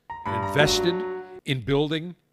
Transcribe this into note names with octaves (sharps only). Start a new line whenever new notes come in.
A#5
G2 B5
A#5
F#3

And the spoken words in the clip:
and invested in building